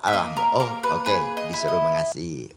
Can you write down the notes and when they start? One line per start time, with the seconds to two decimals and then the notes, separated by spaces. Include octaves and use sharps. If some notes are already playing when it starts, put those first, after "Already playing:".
0.08 E5
0.13 A#3 D#5
0.37 A#4
0.60 A#3 A#4
0.83 B4
1.06 G#4 B4
1.37 D#5
1.53 E4
1.68 D#5